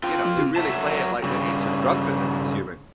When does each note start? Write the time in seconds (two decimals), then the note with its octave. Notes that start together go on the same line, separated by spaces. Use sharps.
0.04 F4 G5
0.56 F#3 E5 A5
1.23 G2 C#3